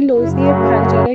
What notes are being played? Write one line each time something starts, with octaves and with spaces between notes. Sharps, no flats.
F#2 C#3 F#3 E4
A3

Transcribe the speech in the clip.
لوزی پنجره